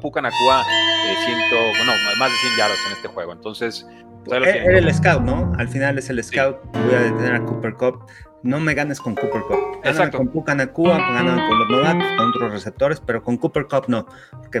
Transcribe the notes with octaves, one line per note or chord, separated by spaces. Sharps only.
A5 A#5
E4 A6 F7 G7
D#7
F6 A6 A#6 D7
C6 F#6
D1 G#2
G2 D#3 F#3
D#1 C2 G2 B3
E2 A2 F3
B2
A#2 D3 G#3 A3 C#4 E4
C6
G#4 A4 C#5 F5
A#5 C#6
G4 G#4 F#5 G#5 A#5
F#3
F#4
F3
D#4
D6
G#4
F3
G4
D#6
G4